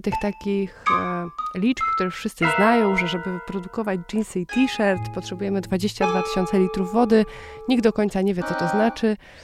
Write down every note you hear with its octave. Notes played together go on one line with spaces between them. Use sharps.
A5
C6 D6 D#6 G#6 C#7 D7
D#6
E6 C7
A#4 B4 E5 F5
G#4 G#5
A2
A4 G#5 D6
C4 C#4 D#4 G5 D6 F#6